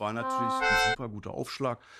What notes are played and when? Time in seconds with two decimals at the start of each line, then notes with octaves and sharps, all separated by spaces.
0.20 C4
0.61 A4 C5 F#5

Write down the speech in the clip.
War natürlich ein super guter Aufschlag,